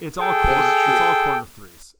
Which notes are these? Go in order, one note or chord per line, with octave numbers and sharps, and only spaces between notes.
G#4 A4 G5